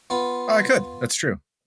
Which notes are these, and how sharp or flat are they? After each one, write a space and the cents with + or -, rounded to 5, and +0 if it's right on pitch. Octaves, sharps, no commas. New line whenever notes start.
B3 +0 F4 +0